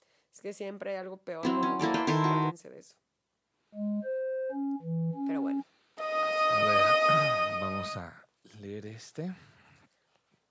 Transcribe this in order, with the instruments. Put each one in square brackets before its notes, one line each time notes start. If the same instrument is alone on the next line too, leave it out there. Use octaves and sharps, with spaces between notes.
[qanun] F#3 C4 E4
C#4
A#3 E4 A4 D5
B4 C5 G5
D#3 E4 A4 C5
F#4
[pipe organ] G#3
C5
C#4
E3
C#4
[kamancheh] D#5 D#6